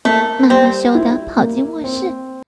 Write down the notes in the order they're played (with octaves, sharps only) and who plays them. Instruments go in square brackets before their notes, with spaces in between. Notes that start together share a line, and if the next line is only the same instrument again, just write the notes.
[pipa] A3 [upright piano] A#3
[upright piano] G3 [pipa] C4
[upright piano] E4
A#3
C4